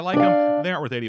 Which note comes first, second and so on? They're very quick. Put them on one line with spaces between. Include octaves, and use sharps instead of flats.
D4 D5 F5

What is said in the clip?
like them, they aren't worth eighty